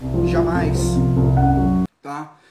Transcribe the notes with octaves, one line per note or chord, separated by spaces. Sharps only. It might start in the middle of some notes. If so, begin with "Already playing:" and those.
Already playing: C2
F3
F3
C2
F3
C3
C2
F#2 F#5
F#3